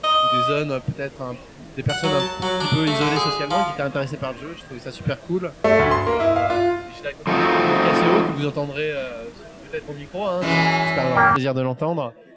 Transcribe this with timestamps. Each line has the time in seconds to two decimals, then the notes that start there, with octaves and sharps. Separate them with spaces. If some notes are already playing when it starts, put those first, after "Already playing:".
0.04 D#5
1.90 F#5
2.04 F#3
2.20 A5
2.42 F#3
2.61 D4
2.87 A3
3.01 D3
3.16 G#4
3.51 F3
5.64 A3
5.79 D2
5.91 C6
6.07 A#3
6.20 E4
6.36 F5
6.50 F4
7.27 F3 A3 C4 D#4 F4 F#4
10.42 F#2 E3 G#3
11.16 A#3 G5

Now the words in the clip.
ou des zones euh, peut-être un- des personnes un petit peu isolées socialement qui étaient intéressées par le jeu. Je trouvais ça super cool. Euh, J'étais accompagné donc de KCO que vous entendrez euh, peut-être au micro. Hein, je- J'espère avoir le plaisir de l'entendre.